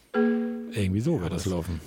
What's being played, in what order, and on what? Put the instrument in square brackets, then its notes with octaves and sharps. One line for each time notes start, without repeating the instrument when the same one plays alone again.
[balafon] A#3 G#4 B4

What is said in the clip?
Irgendwie so ja, wird das, das laufen.